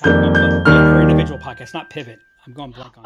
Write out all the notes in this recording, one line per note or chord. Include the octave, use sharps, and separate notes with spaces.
F2 D#3 G3 A#3 G6
G6
D#2 D#3 G3 F6